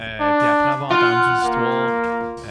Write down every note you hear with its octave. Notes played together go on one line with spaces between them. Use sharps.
D4
F4 F#5
A#3